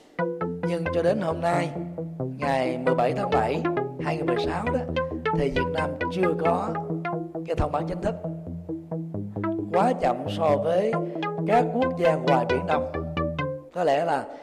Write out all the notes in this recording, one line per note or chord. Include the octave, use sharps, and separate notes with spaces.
F3 B4
F2 A4
F3 B4
F2 C5
D3
F2
D3
F2
E3
C3
E2 C5
E3
E3 B4
C3
G#4
E2 A4
E3
F4
C3 G#4
E2
F4
E3
F4
G#4
E2
E2 B4
E2
C5
E2
A4
E3
F2 B4
F2 C5
F2 B4
F2 G#4
F2 A4
E3
G#4
E3
F4
E3
E3
F2
E3
F2
E3
F2
E3
E3
G#2
G#2
E4
G#2
G#4
F3
F3
G#2
G#2
F3
E3 F4
E3
G#4
E3
A4
E3
F2 C5
E3 C5
E3 B4
F2 B4
E2 C5
E2 D5
E2 D5
D3 C5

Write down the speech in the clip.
Nhưng cho đến hôm nay, ngày 17 tháng 7 2016 đó, thì Việt Nam chưa có cái thông báo chính thức. Quá chậm so với các quốc gia ngoài biển đông. Có lẽ là